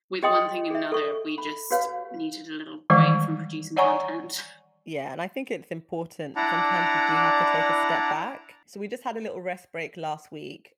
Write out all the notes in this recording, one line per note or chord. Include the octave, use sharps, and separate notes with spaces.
G4 G#4 D#5 G5 C6 D#6
G#4 D#5 E5
A4 C#6
B5
F#4 G4 B4 C#5 F5
D#3 E3 G3 G#3 D5
C#5 D5 F#5 G#5 A#5 C#6
D4 E4 D5 F#5 A#5